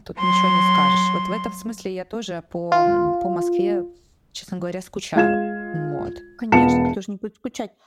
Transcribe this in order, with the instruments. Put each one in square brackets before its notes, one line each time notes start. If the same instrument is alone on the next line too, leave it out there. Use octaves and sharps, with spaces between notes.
[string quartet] F#3 C6
[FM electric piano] F4
[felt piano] G#3 F4 G#6 E7
E1 B3 F4 A5 C#7 E7